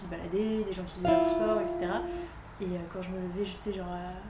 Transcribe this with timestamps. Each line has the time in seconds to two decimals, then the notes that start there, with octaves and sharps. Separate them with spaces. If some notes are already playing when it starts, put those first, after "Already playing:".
1.05 E4 F4 F5